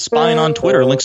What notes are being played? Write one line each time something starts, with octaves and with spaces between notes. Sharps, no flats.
A#3
C3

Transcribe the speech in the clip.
Spine on Twitter. Links